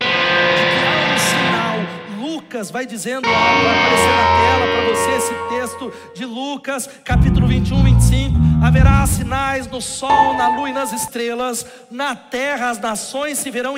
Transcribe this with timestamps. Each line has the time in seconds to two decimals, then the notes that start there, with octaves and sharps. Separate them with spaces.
0.02 F3 B3
3.24 A#4 C#5
7.10 F#1 C2 F3
7.74 A#1
8.29 D#2
8.76 F1 A#1 G2
10.10 A5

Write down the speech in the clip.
de que há um sinal. Lucas vai dizendo algo, vai aparecer na tela para você esse texto de Lucas, capítulo 21, 25. Haverá sinais no sol, na lua e nas estrelas, na terra as nações se verão